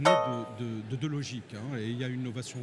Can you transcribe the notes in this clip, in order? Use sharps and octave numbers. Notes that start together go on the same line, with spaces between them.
B3 A4 C#5 D#5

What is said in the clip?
né de, de- de deux logiques, hein, et il y a une innovation